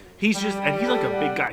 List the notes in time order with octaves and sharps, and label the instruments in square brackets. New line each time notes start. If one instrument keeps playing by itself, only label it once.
[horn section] G3
[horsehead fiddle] A4
F#5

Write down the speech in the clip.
He's just and he's like a big guy.